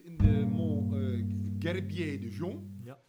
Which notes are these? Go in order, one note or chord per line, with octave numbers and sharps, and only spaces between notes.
G2 A#2